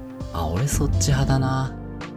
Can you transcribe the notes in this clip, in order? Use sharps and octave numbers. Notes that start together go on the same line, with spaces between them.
F#1 D2
F#2
A3 C#4
D#4
G#2 C#4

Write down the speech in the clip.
あ、俺そっち派だな。